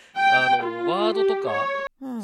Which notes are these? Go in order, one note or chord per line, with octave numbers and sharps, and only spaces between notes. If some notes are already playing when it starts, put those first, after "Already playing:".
G5
F4
G4
C#5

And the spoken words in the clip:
あの、ワードとか、うん。